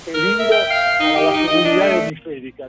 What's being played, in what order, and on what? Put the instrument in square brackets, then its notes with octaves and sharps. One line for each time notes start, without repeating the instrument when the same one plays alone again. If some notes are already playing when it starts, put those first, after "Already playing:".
[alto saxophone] A#4
E5
G5
F5
D#4
G4
D#4
D#5
D4
A3